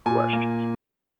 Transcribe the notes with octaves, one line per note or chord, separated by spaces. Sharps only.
A#2 G#5
A#3